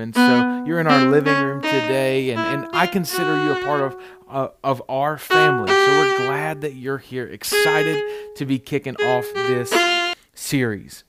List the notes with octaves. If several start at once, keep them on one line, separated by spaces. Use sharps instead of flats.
B3
C4
C#4
D#4
E4
F4
F#4
F#4
G4
G#4
G#4
G4
F4